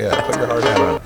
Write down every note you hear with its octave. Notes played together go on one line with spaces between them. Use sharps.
D4
D#3
C#3 D4
C#4 D4 A#4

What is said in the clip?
yeah, put your hard hat on.